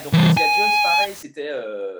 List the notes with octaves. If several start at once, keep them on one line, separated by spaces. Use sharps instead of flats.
E3 G3
G#5